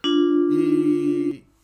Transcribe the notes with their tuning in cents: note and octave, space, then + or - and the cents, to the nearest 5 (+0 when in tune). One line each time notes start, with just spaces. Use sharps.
D4 +0 F4 +0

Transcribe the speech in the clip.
E,